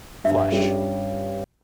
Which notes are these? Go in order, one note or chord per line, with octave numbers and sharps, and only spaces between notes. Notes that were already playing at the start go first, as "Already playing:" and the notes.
G2 E5
G3 C#4 G4